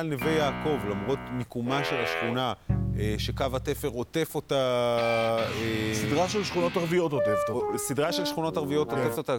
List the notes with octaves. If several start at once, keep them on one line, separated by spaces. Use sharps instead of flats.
B1 D7
E2
C2 A2 C#3 F#3
D2 G5
C2 F#2 B2
D5
G#4
D4
F#2
A#2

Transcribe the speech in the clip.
על נווה יעקב, למרות מיקומה של השכונה, אה, שקו התפר עוטף אותה... אה, סדרה של שכונות ערביות עוטפת אותה. סדרה של שכונות ערביות כן. עוטפת אותה,